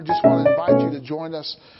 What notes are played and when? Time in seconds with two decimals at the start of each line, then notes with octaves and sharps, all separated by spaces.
0.09 G#5
0.24 B2 A3 C#4 E5
0.45 D5
0.68 B2 A3 C#4 C#5